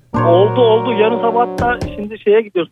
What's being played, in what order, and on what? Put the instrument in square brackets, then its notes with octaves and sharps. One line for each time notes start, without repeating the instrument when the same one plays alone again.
[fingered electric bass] A#2 A#3 [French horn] F#3 [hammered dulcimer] D4 C5 C#5 [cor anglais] A#4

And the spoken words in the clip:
Oldu oldu. Yarın sabah hatta şimdi şeye gidiyoruz.